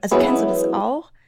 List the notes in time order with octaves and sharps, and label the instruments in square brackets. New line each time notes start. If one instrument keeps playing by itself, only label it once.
[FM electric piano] E3 F#3 G#3 B3 C#4 E4